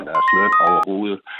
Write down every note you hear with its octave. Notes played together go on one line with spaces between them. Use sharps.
C6
A#6
D#6
G#5